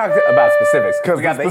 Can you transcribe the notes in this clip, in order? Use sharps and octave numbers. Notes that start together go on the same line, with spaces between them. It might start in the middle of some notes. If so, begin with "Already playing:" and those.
D5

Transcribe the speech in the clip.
talk to, about specifics because we got the, the